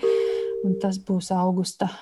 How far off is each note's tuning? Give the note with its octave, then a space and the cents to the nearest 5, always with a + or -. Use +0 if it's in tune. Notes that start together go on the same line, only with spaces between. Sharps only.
G4 +0 A#4 -25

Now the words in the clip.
Uh, un tas būs augusta